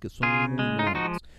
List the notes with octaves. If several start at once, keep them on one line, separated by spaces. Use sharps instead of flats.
C#3 F4 G#4
G#3
D#4
F4
F3 D#4 F#4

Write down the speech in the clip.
que son muy nuevas.